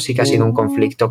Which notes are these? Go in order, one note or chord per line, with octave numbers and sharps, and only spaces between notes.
C#3 F#4
E4
D4
C#4
B3
C#4